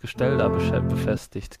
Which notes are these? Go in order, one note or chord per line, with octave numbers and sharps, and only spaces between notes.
F2 C3 A3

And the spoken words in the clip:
Gestell da befestigt?